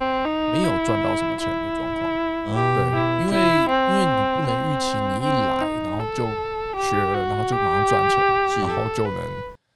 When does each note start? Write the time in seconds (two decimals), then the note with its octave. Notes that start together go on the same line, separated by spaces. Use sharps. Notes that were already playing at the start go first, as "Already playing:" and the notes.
Already playing: C4
0.25 D#4
0.64 E4
1.40 E4
2.55 G4
2.93 E4
3.31 E4
3.69 C4
4.47 C4
5.23 C4
5.61 D#4
5.99 A4
6.76 G4
7.14 F#4
7.53 G4
8.68 A4
9.05 B4